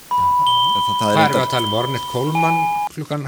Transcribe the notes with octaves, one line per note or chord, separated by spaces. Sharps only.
B5
G7
G7
G#5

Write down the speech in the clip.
Já. Það, það, Hvað er við að tala um? Ornett Kólmann klukkan